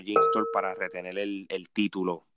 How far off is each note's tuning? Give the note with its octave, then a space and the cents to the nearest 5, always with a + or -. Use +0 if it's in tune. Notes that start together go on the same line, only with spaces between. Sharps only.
A#4 -25